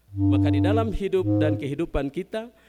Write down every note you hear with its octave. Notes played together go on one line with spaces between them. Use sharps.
G2
G#2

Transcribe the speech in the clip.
Maka di dalam hidup dan kehidupan kita,